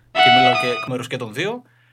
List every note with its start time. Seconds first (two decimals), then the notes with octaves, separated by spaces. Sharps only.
0.15 E5 F#5
0.55 D#6